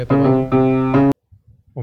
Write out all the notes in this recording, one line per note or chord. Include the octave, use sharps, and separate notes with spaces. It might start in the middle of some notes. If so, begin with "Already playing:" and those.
C#3
C3
C3
C#3